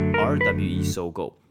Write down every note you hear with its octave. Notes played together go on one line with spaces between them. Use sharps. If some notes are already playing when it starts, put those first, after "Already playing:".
Already playing: F#2 D3 F#3 A3
A#4
B4